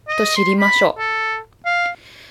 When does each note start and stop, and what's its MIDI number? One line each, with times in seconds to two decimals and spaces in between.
0.08 0.32 75
0.36 0.53 84
0.59 0.83 83
0.97 1.38 69
1.65 1.89 77